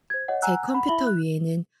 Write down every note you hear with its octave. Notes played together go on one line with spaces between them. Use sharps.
C5 G#6
C#5 D#5 F#5
F#5 G#5 A#5 E6 F#6
F#5 B5
E4 E5 B5 F#7 G7
F#6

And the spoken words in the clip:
제 컴퓨터 위에는